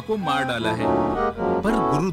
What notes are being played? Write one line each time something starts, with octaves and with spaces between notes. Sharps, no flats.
C4 G5
F3 A3 E4
D2 A#2 F#3 A3 C#4 D#4
G#3 A#3 G4 A#4 D#5 F#5
F#2 F3 F#3 G#3 A#3 A#4
B3 C#4 E4 F#4 A4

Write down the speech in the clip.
को मार डाला है, पर गुरु